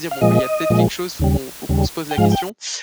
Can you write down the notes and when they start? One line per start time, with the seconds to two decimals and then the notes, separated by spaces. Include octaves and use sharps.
0.11 F5
0.21 A#2 F3 G#3 D#5
0.70 A#2 F3 G#3
1.20 D#2 C#3 G3
1.69 D#2 C#3 G3
2.11 G5
2.18 G#2 F3 G#3 F5
2.32 G5